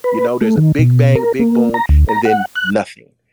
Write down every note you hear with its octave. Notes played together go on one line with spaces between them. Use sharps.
B4
A3
D#3
B2
A#4
A#3
A#5
D2
A#5
F#5
F#6